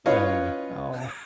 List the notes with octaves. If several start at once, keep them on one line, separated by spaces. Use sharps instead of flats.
C#4 F4 B4 C#5 D#5 F5